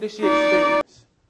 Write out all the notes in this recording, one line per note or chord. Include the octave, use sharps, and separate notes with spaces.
D#4 D5